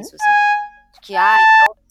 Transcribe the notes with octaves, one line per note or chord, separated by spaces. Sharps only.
G#5
A5